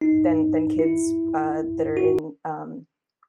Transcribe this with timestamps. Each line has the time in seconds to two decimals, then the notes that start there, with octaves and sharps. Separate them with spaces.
0.01 D#4
0.79 E4
1.97 F#4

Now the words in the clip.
than than kids uh, that are in um,